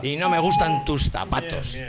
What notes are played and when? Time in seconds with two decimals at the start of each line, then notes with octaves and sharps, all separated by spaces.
0.24 G#5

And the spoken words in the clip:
Y no me gustan tus zapatos.